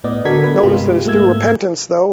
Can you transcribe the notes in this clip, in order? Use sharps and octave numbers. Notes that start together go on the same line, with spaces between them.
A2 B3 D5 D#5
D3 F#4 A4 A#4 G#6 B6
B3 B4
G2 C3 G#3 F4 G4
G#2 A3 A#3 E6 G#6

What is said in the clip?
Notice that it's through repentance, though.